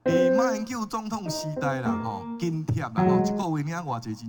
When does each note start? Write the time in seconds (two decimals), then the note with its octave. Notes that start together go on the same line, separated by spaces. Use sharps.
0.06 C4
1.26 D#4
1.56 C4
1.85 A#3
2.98 F#3
3.05 G#3